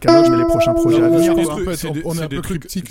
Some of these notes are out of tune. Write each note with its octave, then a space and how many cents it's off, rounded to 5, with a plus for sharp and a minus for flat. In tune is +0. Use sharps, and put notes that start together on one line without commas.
E4 +30 E5 +0